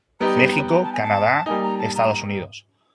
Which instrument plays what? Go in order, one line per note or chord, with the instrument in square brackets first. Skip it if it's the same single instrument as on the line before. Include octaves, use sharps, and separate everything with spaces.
[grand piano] G3 B3 D#4 G4 [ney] A#5
[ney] A#5
A#5
A#5
A5
G#5
A5
[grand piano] G3 A#3 D#4 [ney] G#5
[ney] A#5
A5
A#5